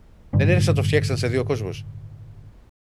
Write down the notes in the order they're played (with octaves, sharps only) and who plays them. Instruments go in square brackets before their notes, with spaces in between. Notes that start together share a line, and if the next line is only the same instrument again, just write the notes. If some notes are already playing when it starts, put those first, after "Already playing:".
[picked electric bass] A1 G2 D3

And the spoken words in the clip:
Δεν είναι να το φτιάξαν σε δύο κόσμους.